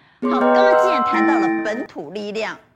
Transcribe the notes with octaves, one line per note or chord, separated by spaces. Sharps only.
B3 G#4 C#5 C6 D6
B4 D#5 G5 A#5 F6 G6
F#5 C6 E6
A3 E4 G5 A6 A#6 D7
A3